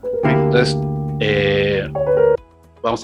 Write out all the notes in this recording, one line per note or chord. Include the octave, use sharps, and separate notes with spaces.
B4
A#4
D2 D3 A#3 E4 G4
C#5
B4
A#4